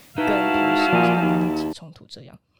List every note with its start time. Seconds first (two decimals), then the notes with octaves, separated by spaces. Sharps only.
0.18 D#4 E4 F#4 B4 F5 A5
0.53 G#2
0.92 A#2 F3 G#5
1.22 D#2